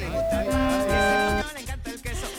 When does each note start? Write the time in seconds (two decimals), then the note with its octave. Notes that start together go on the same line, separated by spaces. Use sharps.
0.13 E5
0.46 C4 D5
0.86 G#3 G5